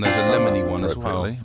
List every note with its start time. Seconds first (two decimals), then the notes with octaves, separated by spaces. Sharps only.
0.05 C4 D4 F4